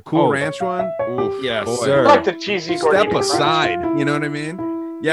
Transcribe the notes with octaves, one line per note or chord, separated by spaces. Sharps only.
C#5
F5
E5
C#5
G4
E4
F4
G4
G#4
G#4
G4
F4
F4
F4
E4
E4